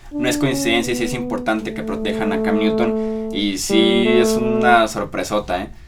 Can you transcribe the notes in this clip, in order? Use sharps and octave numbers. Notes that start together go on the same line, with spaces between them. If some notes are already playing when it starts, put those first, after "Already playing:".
D4
C#4
B3
A3
G3
A3
A3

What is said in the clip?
no es coincidencia y sí es importante que protejan a Cam Newton. Y sí es una sorpresota, ¿eh?